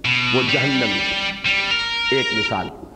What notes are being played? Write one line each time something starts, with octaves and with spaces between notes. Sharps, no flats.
B2
G3
G3
A#4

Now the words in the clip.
وہ جہنمی۔ ایک مثال۔